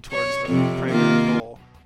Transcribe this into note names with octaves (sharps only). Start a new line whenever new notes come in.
C#5
F2 C3
D#3 A#3 F4